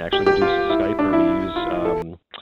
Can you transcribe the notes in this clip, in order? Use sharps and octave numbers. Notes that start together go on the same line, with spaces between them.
G4
G4
F4
E4
D4
E4
F4
A4